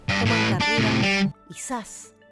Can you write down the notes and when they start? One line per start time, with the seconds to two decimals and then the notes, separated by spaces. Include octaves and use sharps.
0.09 G2
0.26 A2 B4
0.60 D4
0.78 A2 C3
1.02 G3